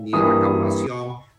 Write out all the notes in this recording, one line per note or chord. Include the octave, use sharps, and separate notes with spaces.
G2 E3 G3 A#3 D#6